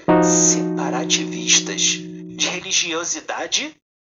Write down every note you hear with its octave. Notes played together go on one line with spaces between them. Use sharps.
F3 D#4 F#4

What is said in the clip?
separativistas, de religiosidade